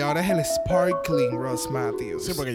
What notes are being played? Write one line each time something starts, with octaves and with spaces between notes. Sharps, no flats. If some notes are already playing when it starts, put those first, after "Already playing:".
Already playing: E4
A5
E5
E5
C#5
C#6
B4
E4
E4
G#4
F#4
F#4